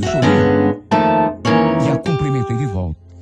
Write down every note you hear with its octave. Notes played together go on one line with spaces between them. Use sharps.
F#4 E5
G2 D3 G#3 B3 C#4
D#2 D#3 F3 A3 A5
D#3 E3 A#3 C#4 C#5
G4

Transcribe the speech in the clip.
o sorriso e a cumprimentei de volta.